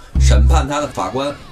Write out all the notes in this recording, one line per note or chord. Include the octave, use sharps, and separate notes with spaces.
C2